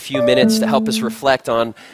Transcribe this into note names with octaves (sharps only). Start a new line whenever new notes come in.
D5
A3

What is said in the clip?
few minutes to help us reflect on